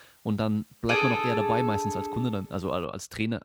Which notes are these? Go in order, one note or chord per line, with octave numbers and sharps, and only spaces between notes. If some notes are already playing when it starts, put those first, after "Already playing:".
D4 G#4 A4